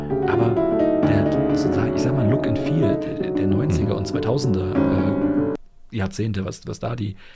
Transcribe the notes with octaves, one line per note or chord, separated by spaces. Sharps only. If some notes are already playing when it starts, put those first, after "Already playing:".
Already playing: D2 F#3 A3
C#3 G4
F#4
F4
F#3
E4
A3 E4
D#4
D2 D4
D#4
C#3
D4
F#3
C#4
A3 D4
D#4
D2
C#4
C#3
D4
E4
D3 D#4
F#3
D4
G#1
G2
D3
F#3
G#1 C#4
C#4
G2
D4
D3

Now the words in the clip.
Aber der, ich sag mal, Look and Feel der, der- der 90er Mhm. und 2000er äh, Jahrzehnte, was, was da die